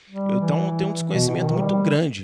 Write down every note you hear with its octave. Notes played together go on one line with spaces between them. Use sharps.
G3
E3
B2
B2
E3
D#3
G3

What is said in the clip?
eu, então tenho um desconhecimento muito grande.